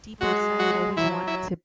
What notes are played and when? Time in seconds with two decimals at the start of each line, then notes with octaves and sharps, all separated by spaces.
0.21 F#3 G#3 F#4
0.59 F#3 F#4
0.97 E3 F#3 E4
1.27 E4